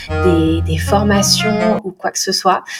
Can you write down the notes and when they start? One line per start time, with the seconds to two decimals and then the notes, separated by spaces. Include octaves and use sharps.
0.09 F2 D#3
0.48 F2
0.87 C3 C#4
1.13 D#4
1.26 F#3
1.40 F4
1.60 F3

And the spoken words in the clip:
des, formations ou quoi que ce soit.